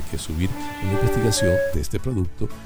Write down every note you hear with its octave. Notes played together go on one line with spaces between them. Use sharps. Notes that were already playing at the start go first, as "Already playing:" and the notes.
D4
G4
C#5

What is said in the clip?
que subir en la investigación de este producto